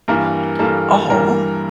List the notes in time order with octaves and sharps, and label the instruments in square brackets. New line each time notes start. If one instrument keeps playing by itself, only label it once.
[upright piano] G2 E3 G3 A#3 A#4
G2 E3 G3 A#3 A4
G2 E3 G3 A#3 A#4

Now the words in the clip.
Ja,